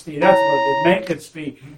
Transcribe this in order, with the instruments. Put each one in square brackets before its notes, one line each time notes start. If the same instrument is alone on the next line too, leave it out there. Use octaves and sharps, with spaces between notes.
[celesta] E4 C#5 [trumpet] A#5